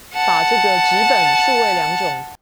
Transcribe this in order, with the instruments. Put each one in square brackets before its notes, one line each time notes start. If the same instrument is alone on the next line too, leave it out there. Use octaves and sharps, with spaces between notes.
[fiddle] F#5 A5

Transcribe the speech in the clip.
把这个纸本数位两种